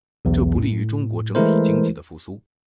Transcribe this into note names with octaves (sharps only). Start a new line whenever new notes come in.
B1 E2
A2
E3 G#3 A3 E4 A#4 C5